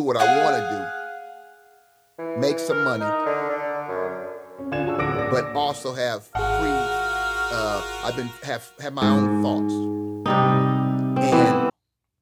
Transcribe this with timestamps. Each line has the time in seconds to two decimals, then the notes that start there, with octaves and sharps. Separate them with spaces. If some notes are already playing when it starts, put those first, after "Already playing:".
0.19 G#4 F5 F#5 G#5
2.18 E3
2.50 E3
2.71 A#4
3.01 D#4
3.26 D3
3.50 D3
3.88 F#2
4.58 C#4
4.72 D3 F4 D5 G#5 G#6 E7
4.84 F#4 G#4 C#5 A5 E6
4.98 D1 D3 F#5 D6 A#6 D7
5.14 A#3 D5 A#6
6.35 G#1 F4 F#4 G#4 A#4 F5 F#5
9.02 G#2
10.26 C3 G3 D#4
11.16 C4
11.32 E3 B3 C4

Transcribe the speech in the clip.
what I want to do, make some money, but also have free. Uh, I've been have have my own thoughts, and